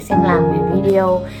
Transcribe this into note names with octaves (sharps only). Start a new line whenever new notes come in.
F2 C#3 F3 G#5
A#4
G#4
C#3 G3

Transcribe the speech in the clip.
xem làm về video